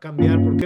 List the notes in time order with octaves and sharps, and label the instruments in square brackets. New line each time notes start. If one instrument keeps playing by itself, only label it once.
[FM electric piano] G2 D#3 A#3 C#4 F4